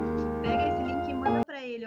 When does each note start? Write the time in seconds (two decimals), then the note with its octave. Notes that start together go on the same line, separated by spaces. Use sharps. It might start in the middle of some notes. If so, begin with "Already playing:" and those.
Already playing: D#2 D#3 G#3
0.46 F2 F3 G#3 F5
0.85 F5
1.25 A#2 A#3 G#4 G#5